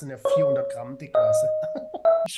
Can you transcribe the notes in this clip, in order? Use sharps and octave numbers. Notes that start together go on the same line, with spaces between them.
C#5
D#5
E5